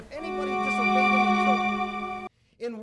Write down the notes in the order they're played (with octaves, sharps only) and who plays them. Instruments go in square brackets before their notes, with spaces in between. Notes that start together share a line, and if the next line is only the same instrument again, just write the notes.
[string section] G#3 F#4 D6